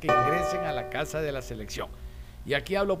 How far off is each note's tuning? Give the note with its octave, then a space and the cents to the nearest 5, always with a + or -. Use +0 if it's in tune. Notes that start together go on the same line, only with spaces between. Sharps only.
F#4 +35 D5 +40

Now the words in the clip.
que ingresen a la casa de la selección. Y aquí hablo